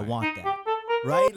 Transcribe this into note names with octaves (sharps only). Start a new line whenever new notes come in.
D#4
G4
A4
A#4
C5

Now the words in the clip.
want that. Right?